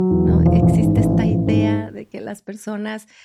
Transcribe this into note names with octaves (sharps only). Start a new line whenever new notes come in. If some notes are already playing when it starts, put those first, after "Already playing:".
Already playing: F#3
E2
E1
F3
A1
G#2
A1
F3
A1
G#2